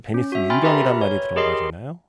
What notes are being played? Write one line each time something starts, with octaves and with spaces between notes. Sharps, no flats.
C#4
F#4 E5
G5 G#5 B5 C6 F6 A6
G4 A#4 B4 E5 A#5 B5
C#5
G4 G#4 A#4 D#5 C6 C7